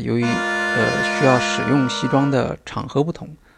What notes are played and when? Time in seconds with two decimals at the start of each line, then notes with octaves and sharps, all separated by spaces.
0.22 G#3 F4 A#4 B4 D5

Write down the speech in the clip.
由于呃需要使用西装的场合不同，